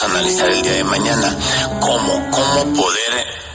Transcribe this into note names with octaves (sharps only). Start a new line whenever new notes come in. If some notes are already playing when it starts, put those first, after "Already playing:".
F#3
F#3
E4
B3
D2
C#3
D2
D2
G#3
C3
C3
G#3
C#4
C#4
C#4
C3
F2
D3